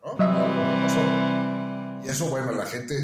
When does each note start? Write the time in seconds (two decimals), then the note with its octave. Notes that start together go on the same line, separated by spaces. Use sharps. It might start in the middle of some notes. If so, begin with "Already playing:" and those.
0.19 C3 E3 F#3 G3 D#5 E5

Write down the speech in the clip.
¿no? De algo me pasó. Y eso, bueno, la gente